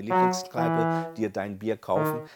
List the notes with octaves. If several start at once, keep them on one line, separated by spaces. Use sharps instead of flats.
F#3
E3
D#3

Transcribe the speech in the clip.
Lieblingskneipe dir dein Bier kaufen,